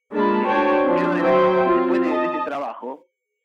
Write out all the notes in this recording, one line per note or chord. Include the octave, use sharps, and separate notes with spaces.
G#3 A#3 D4 F4 A5 B5
D4 F#4 C5 C#5 G5 A5
F3 C4 D4
F#3 C5 E5 G5
C4 F4
D#5 A5